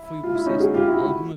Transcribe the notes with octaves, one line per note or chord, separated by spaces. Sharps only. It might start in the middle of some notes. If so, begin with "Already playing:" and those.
Already playing: E4
F4
E4
C#4 D#4
F#4 G#4
F4 G4
E4 F#4
E4 F#4